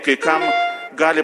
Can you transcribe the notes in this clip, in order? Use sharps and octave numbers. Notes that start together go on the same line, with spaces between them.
A#4
E4
F#4
F5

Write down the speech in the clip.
kai kam gali